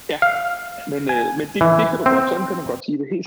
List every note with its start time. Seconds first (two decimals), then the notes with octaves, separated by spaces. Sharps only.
0.22 F5
1.09 G#5
1.61 E3
2.06 C4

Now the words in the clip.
Ja, men, øh, men det, det kan du godt, sådan kan man godt sige det, helt